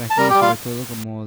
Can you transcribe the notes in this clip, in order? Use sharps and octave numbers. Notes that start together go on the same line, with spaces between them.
A5
G3 A#4 A#5
G3 G4 G5
F4 F5